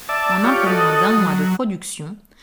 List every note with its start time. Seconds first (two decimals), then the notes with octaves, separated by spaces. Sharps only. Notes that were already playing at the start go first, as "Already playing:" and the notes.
0.09 D5 E5 A5
0.44 F4 G4 C#5 D5
0.66 F#4 A4 D#5
1.18 F#3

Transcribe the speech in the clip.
en un peu moins d'un mois de production,